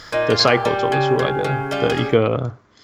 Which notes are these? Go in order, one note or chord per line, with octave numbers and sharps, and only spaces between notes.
A#2 D#4
F4
A#2
G4
G3
C#3
C#3
C#3
G3 F4
G#4
G3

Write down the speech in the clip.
的 cycle 走得出来的的一个